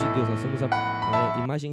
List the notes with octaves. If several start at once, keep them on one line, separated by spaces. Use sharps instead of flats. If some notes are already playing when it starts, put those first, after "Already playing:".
Already playing: B1 A2 E3 E4 A4
F#5 B5
B5
E5 A5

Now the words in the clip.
de Deus, nós somos a, a imagem